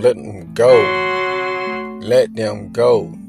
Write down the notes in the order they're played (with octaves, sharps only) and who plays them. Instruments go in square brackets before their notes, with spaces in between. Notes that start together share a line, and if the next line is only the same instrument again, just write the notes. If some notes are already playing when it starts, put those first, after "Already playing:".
[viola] F#3 C6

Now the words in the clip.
Let them go let them go.